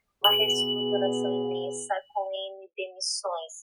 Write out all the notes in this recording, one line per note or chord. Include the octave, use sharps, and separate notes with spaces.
B2 B3 G#4 F#7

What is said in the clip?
uma reestruturação imensa com N demissões.